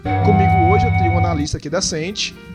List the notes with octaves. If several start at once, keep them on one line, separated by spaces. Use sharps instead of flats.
G2 D4 A#4 C#5 F#5
E2 F#5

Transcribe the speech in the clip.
Comigo hoje eu tenho um analista aqui da Sente,